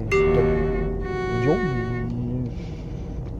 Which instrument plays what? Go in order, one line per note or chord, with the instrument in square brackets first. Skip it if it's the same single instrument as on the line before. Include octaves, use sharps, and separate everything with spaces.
[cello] D#2 F#4 [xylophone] G4 C7
[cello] F#4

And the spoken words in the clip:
peut idiot, mais